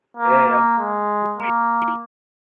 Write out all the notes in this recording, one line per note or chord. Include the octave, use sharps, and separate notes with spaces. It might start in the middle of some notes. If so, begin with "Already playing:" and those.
A#3
A#3
G#3
A#3